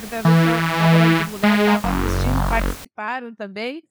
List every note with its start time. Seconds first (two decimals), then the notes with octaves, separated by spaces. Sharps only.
0.25 E3
1.43 G#3
1.84 F#1